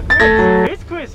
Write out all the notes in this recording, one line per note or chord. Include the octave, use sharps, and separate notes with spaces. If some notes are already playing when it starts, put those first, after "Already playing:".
A6
A3 G#6 A#6
F#3